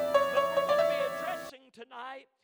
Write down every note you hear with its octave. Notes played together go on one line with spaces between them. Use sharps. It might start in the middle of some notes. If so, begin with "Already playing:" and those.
Already playing: F2 D5 E5
C#5
C#5
C#5
D5
E5
C#5